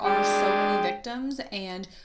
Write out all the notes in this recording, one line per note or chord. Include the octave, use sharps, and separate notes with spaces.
G#3 D4 G5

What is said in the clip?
are so many victims, and